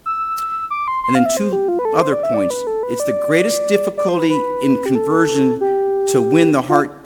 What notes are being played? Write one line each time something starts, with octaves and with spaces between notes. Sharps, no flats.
E6
D6
C6
C6
F5
E5
C5
G4
F4
B4
A4
C5
D5
E5
D5
B4
A4
B4
D5
D5
C5
B4
B4
G4
A4
G4
F4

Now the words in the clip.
and then two other points. It's the greatest difficulty in conversion to win the heart